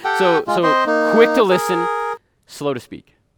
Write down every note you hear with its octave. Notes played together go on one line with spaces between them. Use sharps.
G4 A4 F#5 G5
G#3 F4
C4 C5 D#5 C6
A#3 D#4
G#4 A#4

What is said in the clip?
So, so quick to listen, slow to speak.